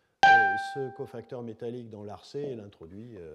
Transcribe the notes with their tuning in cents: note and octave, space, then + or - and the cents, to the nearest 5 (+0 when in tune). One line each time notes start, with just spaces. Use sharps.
G5 +5